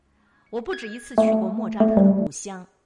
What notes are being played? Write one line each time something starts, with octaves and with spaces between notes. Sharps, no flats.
G#6
A3
A3
G3